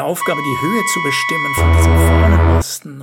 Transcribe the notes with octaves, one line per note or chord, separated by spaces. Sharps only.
B5 C#6
E2